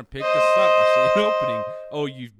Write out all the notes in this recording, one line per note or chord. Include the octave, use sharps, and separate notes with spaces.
C5 D#5